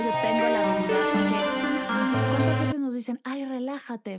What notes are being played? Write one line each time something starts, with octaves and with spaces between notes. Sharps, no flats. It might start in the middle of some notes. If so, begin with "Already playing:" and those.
Already playing: D#4
C3
G4
G3
D4 A4
G3
C4 D5
D4
A#3 C4
A2
A2